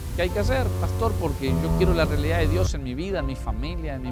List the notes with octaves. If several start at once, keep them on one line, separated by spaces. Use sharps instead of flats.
F#2
E2
F#2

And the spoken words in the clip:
¿qué hay que hacer, pastor? Porque yo quiero la realidad de Dios en mi vida, en mi familia, en mi